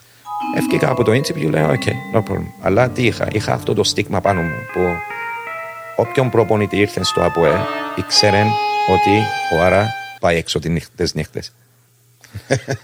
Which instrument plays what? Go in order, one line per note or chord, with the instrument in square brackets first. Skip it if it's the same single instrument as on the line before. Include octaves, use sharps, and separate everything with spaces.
[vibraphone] G#5 B5 D#6
B3 C4 D#4 E4
B4 C5 E5 B5 C#6
A#4
G3 C4 C#4 A4
G3
[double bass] F#1 D3
[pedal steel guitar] C5
G#4
A#4
E5
F4
[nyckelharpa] A5 [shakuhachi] D#6
[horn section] D3 D4 D#4 [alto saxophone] E5
[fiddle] G#4
G5